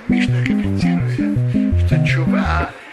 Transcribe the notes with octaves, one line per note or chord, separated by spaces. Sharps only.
G3 B3
B2
G#3 C4
G2
F3 C4
B2
G#3 D4
B2
G#3 C4
F2
C3 D#3 B3
C3
G3 B3
D#2